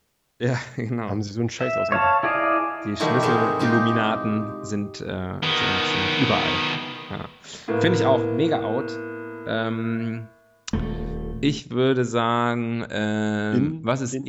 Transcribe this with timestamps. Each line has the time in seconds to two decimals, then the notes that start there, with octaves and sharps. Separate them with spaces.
1.61 E5
1.92 C#5 F5 A5
2.23 E4 G#4 D5 D#5 F5
3.00 B2 D#3 F3 G3 A3 E4
3.23 G#2 C3 G#3 E4
3.59 G#3 D#4 F4 G4
5.43 D#3 B3
7.68 A2 A#3 B3
10.73 D#1 A3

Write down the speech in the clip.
Ja, genau. Haben sie so einen Scheiß ausgedacht. Ja. Die Schlüssel-Illuminaten sind, äh, sind, sind überall. Ja. Finde ich auch mega out. Ähm, Ich würde sagen, äh, In- was ist in?